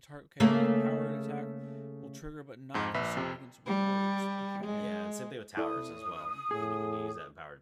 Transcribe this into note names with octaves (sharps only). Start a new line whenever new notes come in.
C#3 A3 A#3
F2 G#2
A#1 B4 E5 B6
F2 C3
G3
G#3
E4 A4 D5 D#6
A2 G#4